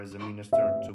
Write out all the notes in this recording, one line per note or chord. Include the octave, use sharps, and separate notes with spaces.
E5